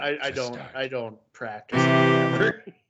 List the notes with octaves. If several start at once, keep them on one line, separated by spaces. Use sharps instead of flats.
C3 E3 G4